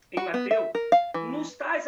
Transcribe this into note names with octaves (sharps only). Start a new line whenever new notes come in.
F#4
B3
E5
A#4
F5
E3